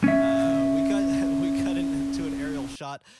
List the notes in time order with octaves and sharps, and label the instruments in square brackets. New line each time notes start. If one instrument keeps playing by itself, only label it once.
[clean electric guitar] C#4 E5